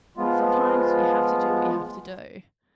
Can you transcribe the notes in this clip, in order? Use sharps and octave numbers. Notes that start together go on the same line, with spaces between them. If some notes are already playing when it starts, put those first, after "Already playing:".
F3 G#3 B3 F4